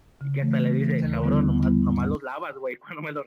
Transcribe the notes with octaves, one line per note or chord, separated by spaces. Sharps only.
C#3
E3 A3
C#3
E3 A3
D#2
D3 G3 B3 E4
D#2
D3 G3 B3 E4
G#2